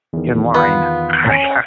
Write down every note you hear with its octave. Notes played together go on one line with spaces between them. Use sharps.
E2 D#3
B3 F4
C#4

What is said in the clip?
in line.